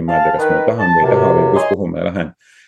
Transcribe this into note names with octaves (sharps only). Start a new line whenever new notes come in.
G#4 F5 A5
D#3 B4
A5
C#2 F#2 C3
C#5 D#5 G#5 C6